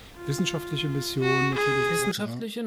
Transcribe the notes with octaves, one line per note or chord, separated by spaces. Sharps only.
F4
F#4
G#4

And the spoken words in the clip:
wissenschaftliche Missionen natürlich. Wissenschaftliche, auch, ja.